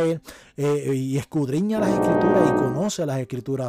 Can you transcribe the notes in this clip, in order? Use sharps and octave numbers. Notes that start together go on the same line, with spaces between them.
B1 G#2 D4 D#4 F#4 G4